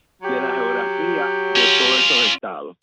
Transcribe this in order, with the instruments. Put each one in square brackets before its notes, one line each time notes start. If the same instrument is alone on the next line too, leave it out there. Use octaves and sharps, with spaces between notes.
[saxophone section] F#3 G4
[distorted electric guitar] C#4 F4